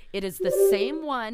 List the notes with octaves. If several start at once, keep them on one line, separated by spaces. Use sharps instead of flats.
F#4
C5
D5
G4